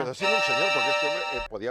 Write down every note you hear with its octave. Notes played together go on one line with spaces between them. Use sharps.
D5 G5 A#5 E6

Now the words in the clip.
Empezó siendo un señor, porque este hombre eh, podía